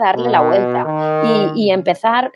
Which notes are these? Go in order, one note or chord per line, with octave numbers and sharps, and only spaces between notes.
B2
D#3